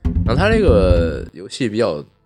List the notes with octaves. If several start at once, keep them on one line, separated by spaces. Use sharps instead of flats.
E2
F2
F#2
G2
E2
F2
E2
F2
E2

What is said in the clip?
然后它这个游戏比较